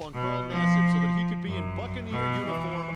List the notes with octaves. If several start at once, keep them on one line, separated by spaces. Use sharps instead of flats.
B2
F3
F#2
B2
E3